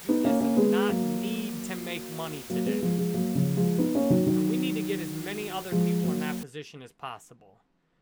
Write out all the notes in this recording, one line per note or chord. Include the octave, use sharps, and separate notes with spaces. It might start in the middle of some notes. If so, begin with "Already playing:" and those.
B3 D#4
A#3 C#4
A#3 C#4
G#3 B3
F#3 A#3
F#3 A#3
G#3 B3
F3 G#3
F3 G#3
F#3 A#3
C#3 F3
F3 G#3
B3 D#4
A#3 C#4
D#3 F#3
D#3 F#3
F3 G#3
F#3 A#3